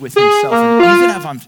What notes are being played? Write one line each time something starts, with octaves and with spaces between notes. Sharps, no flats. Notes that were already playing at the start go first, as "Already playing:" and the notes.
G#4
A#3
F4